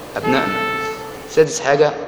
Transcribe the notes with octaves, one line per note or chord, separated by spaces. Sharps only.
A4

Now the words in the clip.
أبنائنا. سادس حاجة